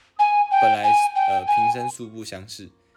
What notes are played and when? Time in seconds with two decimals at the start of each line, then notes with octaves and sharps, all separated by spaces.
0.19 G#5
0.51 G5
0.84 G#5
1.16 G5
1.48 G#5